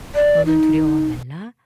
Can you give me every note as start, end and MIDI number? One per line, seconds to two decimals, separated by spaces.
0.15 0.41 74
0.46 1.08 63